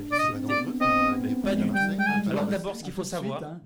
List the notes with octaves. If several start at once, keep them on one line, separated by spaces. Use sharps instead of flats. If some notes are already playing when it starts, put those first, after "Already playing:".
Already playing: D4
D5
D#5
C4
D5
B3
C4 D#5
B3
G#3
G3 G5
G#3 G5
G#5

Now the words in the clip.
vie. C'est pas dangereux de faire euh, une Mais épreuve pas à du Ah, pas Alors d'abord, ce qu'il faut tout suite, savoir, hein.